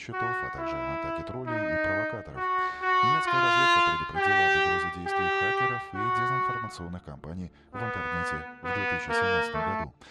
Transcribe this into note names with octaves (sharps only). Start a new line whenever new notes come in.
F#4
E4
D#4
F#4
F#4
F4
G4
G4
F#4
B3
B3
A#3
A3